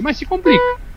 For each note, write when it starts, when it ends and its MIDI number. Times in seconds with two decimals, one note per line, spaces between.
0.46 0.71 71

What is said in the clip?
mas se complica.